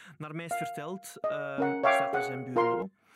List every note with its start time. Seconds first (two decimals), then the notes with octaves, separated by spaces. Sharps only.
0.51 F5
1.24 D#5
1.58 C#4 A#4 F#5
1.84 C#5 E5 F5 G5 D6
2.13 G#4 F#5
2.56 F4 A#4 F5 C6